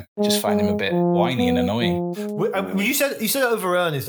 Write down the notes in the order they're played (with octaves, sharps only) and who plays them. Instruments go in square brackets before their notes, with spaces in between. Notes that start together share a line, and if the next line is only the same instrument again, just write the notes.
[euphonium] G#3
G#3
F3
B3
F3
G#3
F#2